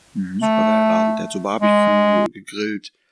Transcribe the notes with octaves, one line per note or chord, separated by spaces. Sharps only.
A3
G#3